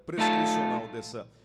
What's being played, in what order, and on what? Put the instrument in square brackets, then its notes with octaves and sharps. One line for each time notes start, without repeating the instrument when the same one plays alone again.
[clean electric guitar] A3 D#4 F4 A4